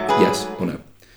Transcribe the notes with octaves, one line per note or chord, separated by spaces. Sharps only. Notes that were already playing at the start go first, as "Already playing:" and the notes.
Already playing: G#2 F#3 A3
G#4 B4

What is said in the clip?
Yes or no?